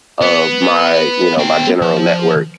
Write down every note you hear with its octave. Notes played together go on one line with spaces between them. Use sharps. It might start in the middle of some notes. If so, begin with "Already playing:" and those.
B3
B3 G5
F3